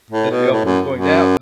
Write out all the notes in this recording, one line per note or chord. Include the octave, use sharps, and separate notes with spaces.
A2
B2
A2
F#2
F#2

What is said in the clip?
As we often point out,